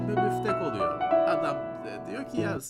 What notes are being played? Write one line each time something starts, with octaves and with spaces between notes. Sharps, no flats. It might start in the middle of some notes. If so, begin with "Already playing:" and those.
Already playing: B1 B2 E4 E5
F#4 F#5
E5 E6
D5 D6
F#5
E4 E5
A2 E3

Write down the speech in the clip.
mi büftek oluyor. Adam diyor ki ya